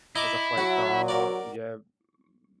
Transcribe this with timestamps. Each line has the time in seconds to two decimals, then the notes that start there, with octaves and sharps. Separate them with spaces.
0.16 E4 D#5 A#5 D6
0.58 F#3 F#4 E5
1.08 A#4 D5